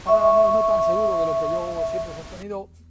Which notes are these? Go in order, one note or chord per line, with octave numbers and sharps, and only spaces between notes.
E5 C#6